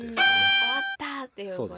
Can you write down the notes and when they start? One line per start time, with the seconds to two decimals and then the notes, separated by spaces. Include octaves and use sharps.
0.17 G5